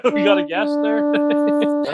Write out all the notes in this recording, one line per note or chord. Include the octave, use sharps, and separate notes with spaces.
D4
D4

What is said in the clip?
we got a guest there.